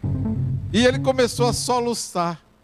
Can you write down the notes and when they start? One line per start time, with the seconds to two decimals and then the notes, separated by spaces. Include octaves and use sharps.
0.03 G#1 F#2 C#3 C#4
0.14 C4
0.25 A3
0.35 C3 C4
0.93 C#3 C#4
1.38 C#3 C#4